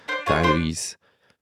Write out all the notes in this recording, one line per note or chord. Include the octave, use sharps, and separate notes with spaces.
D4 C5
F4 G#4 C#5
D4 C5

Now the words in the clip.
teilweise